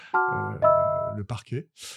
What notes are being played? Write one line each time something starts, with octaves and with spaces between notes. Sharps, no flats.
F#4 F#5 A5 C6 D6 F6
D#5 E5 B5 E6